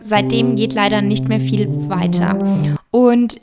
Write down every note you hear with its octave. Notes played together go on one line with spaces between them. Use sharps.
C3
D3
F3
F3
G3
G3
D3